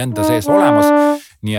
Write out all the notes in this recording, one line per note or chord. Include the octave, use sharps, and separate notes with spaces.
D#4
D4